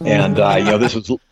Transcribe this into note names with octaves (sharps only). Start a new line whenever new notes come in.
E3
D3 G#3
C#4
C#3 E4